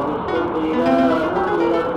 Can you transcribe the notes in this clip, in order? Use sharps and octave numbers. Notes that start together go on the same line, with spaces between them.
F#4
F4
B3
C4
C4
E4
F4
G4
G#4
A#4
A4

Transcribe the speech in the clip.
في الصبح إذا نزلت